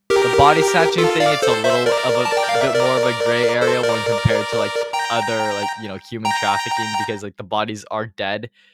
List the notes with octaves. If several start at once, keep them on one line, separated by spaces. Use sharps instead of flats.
G4 A#4
F4 A4
D5 F5
A4 C5
C5 E5
A#4 D5
A5
G5
F5
E5
A#4 D5
A4 C5
A#4 D5
G5 A#5
G5 A#5